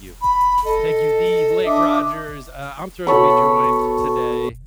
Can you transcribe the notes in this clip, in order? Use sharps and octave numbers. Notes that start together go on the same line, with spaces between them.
B5
A4 D#5
D4 D#5 E5 D6
B2 A4 C#5 B5